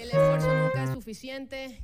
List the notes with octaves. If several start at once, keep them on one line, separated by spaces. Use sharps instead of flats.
D#3 C#5
C5
C3